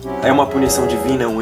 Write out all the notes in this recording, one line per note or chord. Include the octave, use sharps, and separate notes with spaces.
F#3 C4 C#4 E4 G4
E2 F#3 G#4 E5